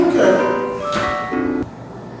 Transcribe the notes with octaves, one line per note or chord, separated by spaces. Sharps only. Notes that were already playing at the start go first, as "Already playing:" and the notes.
B3 F#4 A#5 D#6 G6
G4 B4 B5 C6 D7
D5 D6 E6
F#5 C#6 A#6 B6
C4 D4 D#4 F4 F#4 A4